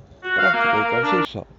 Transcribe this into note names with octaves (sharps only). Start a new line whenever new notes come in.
F#4
F5
A#3
A#4
D4